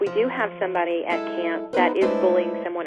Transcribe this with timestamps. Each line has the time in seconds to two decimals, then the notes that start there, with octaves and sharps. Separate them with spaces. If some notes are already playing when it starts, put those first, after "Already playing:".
0.06 F3
1.10 G#3 E4 A4
1.73 B3 D#4 E4 B4 C5
2.01 G#3 A3 D4 E4 B4 C5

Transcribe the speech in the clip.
we do have somebody at camp that is bullying someone